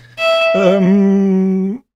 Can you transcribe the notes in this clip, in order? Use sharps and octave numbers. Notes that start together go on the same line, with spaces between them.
E5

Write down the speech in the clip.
Um,